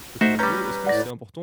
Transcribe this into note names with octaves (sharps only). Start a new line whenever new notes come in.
A3 D#4 F#4 C5 E5
G3 C#4 B4 A#5 G6
A2 D5 F#5 A#6